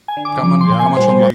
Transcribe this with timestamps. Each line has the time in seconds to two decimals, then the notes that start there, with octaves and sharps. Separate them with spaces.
0.08 G#5
0.17 D3
0.25 D6
0.43 F3 D6
0.61 C6
0.70 A#2 G5
0.79 G#5
0.97 G3 C5